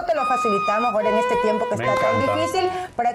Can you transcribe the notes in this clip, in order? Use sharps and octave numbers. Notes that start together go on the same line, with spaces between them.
D#6
B4
C5
F#4